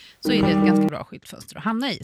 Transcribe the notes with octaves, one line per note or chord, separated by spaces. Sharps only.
D#3 G3
G3
D#3